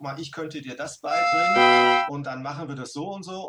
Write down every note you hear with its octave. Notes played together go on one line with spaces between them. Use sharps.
F5 E6
B2 G5 B5